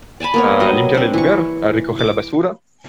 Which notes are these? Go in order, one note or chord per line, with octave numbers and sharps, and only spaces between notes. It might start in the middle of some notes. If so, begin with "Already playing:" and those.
D5 G#5 A5 B5
A#3 B3 C#5
F#3 G3 D#5
C4 D4
E3 C#6
D6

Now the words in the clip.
a, limpiar el lugar, a recoger la basura.